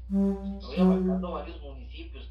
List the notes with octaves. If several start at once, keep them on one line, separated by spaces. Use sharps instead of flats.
G3
F#3